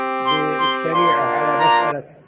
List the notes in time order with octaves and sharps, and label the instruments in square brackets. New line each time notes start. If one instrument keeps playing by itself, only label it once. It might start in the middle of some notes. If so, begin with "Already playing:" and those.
Already playing: [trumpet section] C4 G4
C6
C6
A#3 D4 F4 C6
A#5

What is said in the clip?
بالشريعة على مسألة